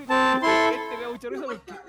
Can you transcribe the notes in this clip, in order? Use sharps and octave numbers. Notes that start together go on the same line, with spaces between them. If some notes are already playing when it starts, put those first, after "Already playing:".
C4 A5
E4 A4 C6